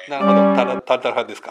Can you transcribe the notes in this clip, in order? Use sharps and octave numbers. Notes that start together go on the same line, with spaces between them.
G3 C#4 D5